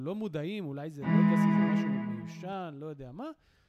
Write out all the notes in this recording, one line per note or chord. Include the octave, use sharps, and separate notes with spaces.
E3 G#3